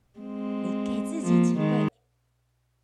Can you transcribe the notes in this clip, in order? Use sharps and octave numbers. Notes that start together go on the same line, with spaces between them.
G#3 C4
F3 A#3
D#3 G#3